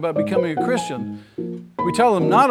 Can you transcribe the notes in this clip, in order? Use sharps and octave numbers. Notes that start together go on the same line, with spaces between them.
G#2 D5
B4
F3 A#3 F#5
G#5
G#2
F3 A#3
D#2 B5
D#3 F#3 A#3 D4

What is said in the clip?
about becoming a Christian, we tell them not